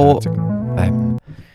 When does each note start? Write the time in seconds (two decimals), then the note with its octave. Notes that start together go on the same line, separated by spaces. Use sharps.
0.13 A2
0.25 E3
0.37 E3
0.49 G#3
0.62 B2 A3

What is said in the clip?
gekommen. Ähm,